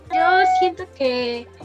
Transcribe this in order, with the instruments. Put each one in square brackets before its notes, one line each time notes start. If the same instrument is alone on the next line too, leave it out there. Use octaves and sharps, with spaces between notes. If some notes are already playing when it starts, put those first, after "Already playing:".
[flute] F#5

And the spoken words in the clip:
Yo siento que